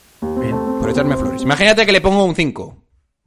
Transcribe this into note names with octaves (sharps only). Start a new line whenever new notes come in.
D#2
C4
A3
C4
D#2
C4
C4
C4
C4